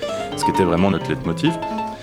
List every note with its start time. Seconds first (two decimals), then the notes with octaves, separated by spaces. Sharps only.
0.02 D5
0.08 G2 E5
0.20 F5
0.31 D3 G5
0.43 A#5
0.54 D4 A#5
0.77 G3
1.01 C3
1.24 E3
1.47 E4 A5
1.62 A5
1.71 A3
1.78 A5